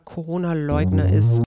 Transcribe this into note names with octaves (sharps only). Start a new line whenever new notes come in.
E2
F#2
F#2
F#2
G#2
A#2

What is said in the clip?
Corona-Leugner ist